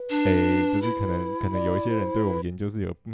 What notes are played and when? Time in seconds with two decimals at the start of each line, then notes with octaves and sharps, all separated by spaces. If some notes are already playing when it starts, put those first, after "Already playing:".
Already playing: B4
0.10 D4
0.82 E4
1.54 D5
1.90 C5
2.26 B4